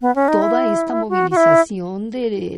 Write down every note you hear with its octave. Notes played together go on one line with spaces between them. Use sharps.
B3
C#4
D#4
E4
F#4
F#4
E4